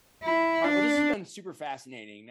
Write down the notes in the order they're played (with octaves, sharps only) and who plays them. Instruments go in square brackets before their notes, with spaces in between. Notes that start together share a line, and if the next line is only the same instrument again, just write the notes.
[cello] E4
D4